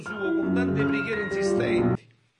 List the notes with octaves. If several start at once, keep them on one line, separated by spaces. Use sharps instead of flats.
F6
E4
F#2
C#3
F6
E7
A#6
G3
F4
A#1
B1